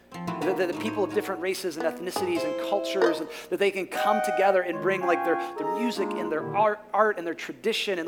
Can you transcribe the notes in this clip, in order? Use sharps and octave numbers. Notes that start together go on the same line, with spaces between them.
F3 C4
E3 A3 C4 F4 F#4 B4
D3 A#3 F4 B4 G#5 A#5
A2 A3 D#4
C5 C#5 D#5
F#4 A#4 C#5 G#5
B3
G2 G#4
E4 C5
A#4 B4 D#5
D#5 F#5 G5
D#3 G#3 F4 C#5
C#4 F4 F5 G5 G#5 C#6
C#4 G#4 A4 D#5 A#5
G#3 A#3 D4 D#4 F4 G#4
A#2 D3 D#3 A#3 E4 G4